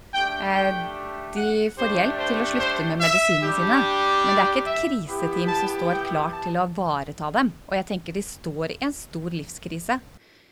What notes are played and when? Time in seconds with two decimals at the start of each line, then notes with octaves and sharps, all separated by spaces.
0.13 A3 D4 G4 G5
0.54 G5
1.36 F#5
1.77 A3 D4 G4 C5
2.18 C5
2.59 C5
3.01 E5
3.41 G3 D4 G4
4.24 D5
4.65 E5
5.07 B3 E4 G4
5.47 A5
5.88 G5
6.30 A5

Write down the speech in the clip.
Eh, de får hjelp til å slutte med medisinene sine, men det er ikke et kriseteam som står klart til å ivareta dem, og jeg tenker de står i en stor livskrise.